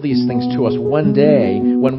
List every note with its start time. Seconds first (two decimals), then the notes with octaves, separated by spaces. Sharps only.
0.10 B2
0.29 B3
0.48 B2
0.67 G#4
0.85 G#4
1.04 G#3
1.22 B3
1.42 F#4
1.61 B3